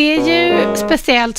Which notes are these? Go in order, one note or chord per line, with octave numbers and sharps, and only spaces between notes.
B2
F#2 G#3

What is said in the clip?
är ju speciellt